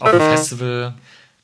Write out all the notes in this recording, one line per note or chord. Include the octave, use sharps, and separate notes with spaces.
A3
F3
D#3